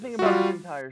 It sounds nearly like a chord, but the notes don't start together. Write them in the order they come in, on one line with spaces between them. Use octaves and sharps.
F#4 G3 F4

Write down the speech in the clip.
thing about this entire